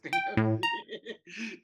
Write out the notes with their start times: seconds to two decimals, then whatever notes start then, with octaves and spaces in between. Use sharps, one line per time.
0.13 G5
0.37 A2
0.63 A#5